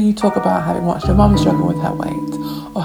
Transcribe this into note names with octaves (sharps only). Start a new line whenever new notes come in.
D#5 F#5 A#5 D6
C2 G#2 C#3 G4 E5 D#6
D#3 A3 D4 D#4 B4 B5